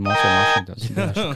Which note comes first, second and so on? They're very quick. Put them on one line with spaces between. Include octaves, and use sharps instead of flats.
D#5 G5 A#4 G#5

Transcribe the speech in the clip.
mocēja mašīnu. Tas ir